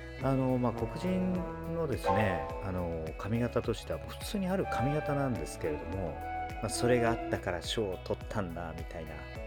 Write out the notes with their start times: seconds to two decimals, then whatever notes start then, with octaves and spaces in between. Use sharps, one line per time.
0.17 C3
0.70 A#2
1.31 E3
2.04 B4 C#5 E5 G5 A5 C6
4.63 D5 G5
5.27 D4
6.12 F#5
6.71 E4 F5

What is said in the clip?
あの、まあ、黒人のですねあの髪型としては普通にある髪型なんですけれども、まあ、それがあったから賞を取ったんだみたいな。